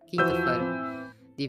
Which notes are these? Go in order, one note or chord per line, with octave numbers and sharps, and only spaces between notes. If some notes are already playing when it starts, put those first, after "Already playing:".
E3 F3 F#4 C5 E6 G6
C4